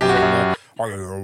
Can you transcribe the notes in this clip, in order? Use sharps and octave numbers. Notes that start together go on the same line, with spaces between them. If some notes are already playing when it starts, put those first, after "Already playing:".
F#2 G4
F#4
F#2 G4